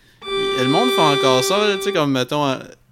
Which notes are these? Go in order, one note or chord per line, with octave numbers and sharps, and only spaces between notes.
G4 D6